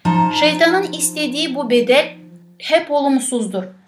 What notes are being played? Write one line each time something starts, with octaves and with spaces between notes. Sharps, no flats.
F3 D#4 A5 A#5